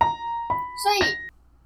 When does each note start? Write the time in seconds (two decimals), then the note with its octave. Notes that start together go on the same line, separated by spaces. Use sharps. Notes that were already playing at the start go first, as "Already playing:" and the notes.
0.01 A#5
0.50 B5
1.01 A#6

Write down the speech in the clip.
所以